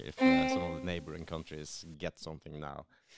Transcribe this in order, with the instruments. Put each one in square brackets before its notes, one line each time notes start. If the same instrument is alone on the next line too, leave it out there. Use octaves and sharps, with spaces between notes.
[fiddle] C4